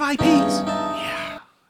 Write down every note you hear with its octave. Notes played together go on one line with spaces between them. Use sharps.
E2 G2 C#3 C#4 D#4
D#4 E5 A5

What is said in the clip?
IPs." Yeah.